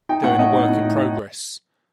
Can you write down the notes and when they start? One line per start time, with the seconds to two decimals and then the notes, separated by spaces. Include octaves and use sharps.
0.09 D#4 G5
0.23 A2 F#5
0.39 A2 D#5
0.53 D#4
0.69 A2
0.83 D#4
0.98 D#4